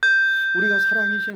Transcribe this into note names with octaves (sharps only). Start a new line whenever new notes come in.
G6